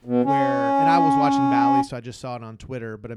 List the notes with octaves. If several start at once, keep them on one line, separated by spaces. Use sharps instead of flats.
B2
C#4